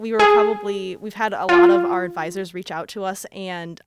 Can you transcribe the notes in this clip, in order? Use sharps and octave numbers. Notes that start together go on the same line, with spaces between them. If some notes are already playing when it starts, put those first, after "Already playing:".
G#4
F4